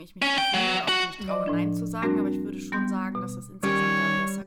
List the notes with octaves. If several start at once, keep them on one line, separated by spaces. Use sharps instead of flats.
C#4
G5
F#3
F#4
D5 D#5 D6
A2 F3 D4
G3 A3 C4 D4 F#4 A#4
G3 B3 C6 G6
B2
D#3 G3 C#4 G4 C#5